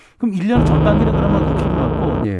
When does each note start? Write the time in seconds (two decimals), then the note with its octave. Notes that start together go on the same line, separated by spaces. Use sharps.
0.55 F#1 C2 D#3